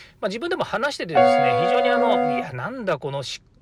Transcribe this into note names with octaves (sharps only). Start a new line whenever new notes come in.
B3 C#5 F5 F#5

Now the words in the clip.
まあ、自分でも話しててですね、非常にあの、いや、なんだこの仕